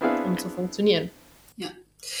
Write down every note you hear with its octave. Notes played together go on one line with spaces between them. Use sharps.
B3 C4 D4 E4 G#4 F5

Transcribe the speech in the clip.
um zu funktionieren. Ja,